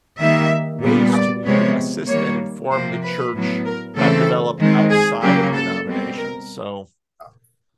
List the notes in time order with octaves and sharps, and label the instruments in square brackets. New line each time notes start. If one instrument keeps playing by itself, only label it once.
[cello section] D#3 G3 A#3 E5
A#2 G3 B3
D5
C3 F3 G#3 B3 C#5
D#3 G3 A#3 C#5
C3 F3 A#3 C5
B4
A2 F#3 B3
A#4
C#3 E3 A3 C4 A4
D#3 G#3 C4
G#4
C#3 F#3 A#3 G4
A4
B2 G3 C4
A#4